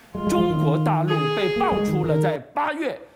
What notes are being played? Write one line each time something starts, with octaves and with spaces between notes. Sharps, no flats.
G#3 F4
G#3
F3
D#3
G#4
A#3
G#3
D#3
D#3 A#4